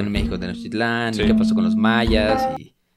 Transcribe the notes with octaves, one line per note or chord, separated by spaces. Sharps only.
A#3
A3
A#3
C4